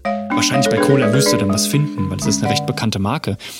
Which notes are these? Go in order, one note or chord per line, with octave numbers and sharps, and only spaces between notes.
G#3 C#5 F5
B3 D4
G#3 C#5 F5
A4 C#5
B3 D4 G#4 B4
A4 C#5
G#3 B4 D5
G#4 B4
D4 B4 D5
G#3
D4
D3
G#3 C#4
D3 D5 F#5